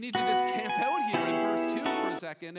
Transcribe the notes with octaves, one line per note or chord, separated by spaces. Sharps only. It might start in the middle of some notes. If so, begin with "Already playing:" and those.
B3 F#4
G#5
B3 E4 G4 G#4 C#5
C#4 D#4 E4 F#4 A4